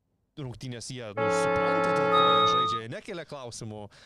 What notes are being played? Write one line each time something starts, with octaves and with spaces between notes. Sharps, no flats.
G#2 F3 C#4 A4
D#6